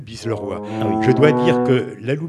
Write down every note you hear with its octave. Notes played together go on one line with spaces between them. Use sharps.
G#2
A2
B2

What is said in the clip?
Bisleroy. Ah Je dois dire que Lalou